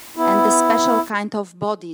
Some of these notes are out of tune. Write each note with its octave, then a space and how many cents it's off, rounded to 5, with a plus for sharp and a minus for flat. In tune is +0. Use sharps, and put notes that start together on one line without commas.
B3 +15 E4 +0